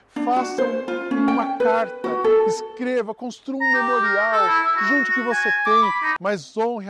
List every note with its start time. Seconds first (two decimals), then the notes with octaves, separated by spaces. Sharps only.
0.16 D4
0.36 F#4
0.58 C5
0.88 F4
1.11 C#4
1.28 G5
1.60 B4
2.04 F#4
2.24 A4
3.60 A#5
3.74 G4
4.03 A#4
4.32 A4
4.48 E4
4.64 E5
4.76 F#4
5.08 F#4
5.32 G#5
5.66 D6
5.82 B5
6.02 D#4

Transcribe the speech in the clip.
faça um, uma carta, escreva, construa um memorial, junte o que você tem, mas honre